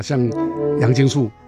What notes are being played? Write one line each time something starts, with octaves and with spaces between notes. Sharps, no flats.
B3
D3
E4
C#3
D3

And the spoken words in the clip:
像杨清处，